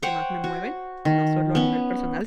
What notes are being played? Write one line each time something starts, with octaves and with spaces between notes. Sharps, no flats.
C5 C#5 F#5 G5
F#4
D#3
B3 C#4